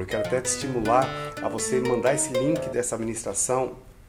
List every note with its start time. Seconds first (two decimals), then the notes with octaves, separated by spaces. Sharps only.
0.11 D#5
0.24 F3
0.45 B3
0.61 C#3
0.85 D4
1.02 D3
1.37 D4
1.58 A3
1.85 A#4
2.06 D#4
2.35 C5
2.56 E2